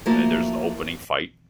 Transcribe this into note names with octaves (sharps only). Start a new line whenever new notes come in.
F3 A3 A#3 E4 F#4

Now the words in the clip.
there's the opening fight